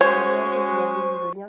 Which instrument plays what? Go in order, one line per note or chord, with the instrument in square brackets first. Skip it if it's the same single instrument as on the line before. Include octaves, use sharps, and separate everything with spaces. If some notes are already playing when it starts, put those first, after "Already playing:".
[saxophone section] G#3 C#4 F#4 [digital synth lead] C5 [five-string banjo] C#5 [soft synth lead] C#6